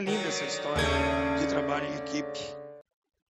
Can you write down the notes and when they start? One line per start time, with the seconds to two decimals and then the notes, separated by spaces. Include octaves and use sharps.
0.06 D#3 F#3
0.34 D3
0.76 D#2 C#3 A3 C#4 G#4 G#6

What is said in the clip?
linda essa história de trabalho em equipe?